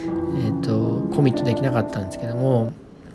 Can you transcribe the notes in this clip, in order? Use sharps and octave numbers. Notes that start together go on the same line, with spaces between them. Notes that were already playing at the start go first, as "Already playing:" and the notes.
Already playing: E3
F2
C#3
F2
E3
G#3
F3
C3
D4
D4
D4